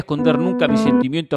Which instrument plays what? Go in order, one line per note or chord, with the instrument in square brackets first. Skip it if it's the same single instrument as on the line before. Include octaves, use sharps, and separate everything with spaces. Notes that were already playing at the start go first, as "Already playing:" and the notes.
[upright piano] B3
A3
B3